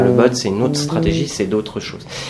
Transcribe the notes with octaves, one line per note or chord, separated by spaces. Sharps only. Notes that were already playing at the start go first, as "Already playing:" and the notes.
Already playing: B2
D3
E3